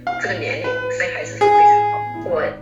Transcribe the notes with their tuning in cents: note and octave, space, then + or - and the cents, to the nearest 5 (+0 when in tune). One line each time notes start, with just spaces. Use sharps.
F5 +25
B4 +30
G#4 -5